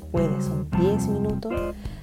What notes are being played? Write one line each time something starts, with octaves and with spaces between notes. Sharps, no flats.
C#3 F#3 G3 C5
F2 C3 F3 G3 C4 A5
F4 C5 D5 D#5